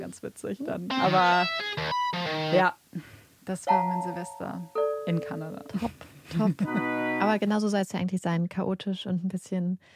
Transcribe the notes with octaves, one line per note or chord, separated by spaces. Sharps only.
C4
D#3
B3
E5
G#4
D#2
B5
F3
D#3
C#5 F5 F#5 A5 A#5
A4 D5
B2 D#4 B4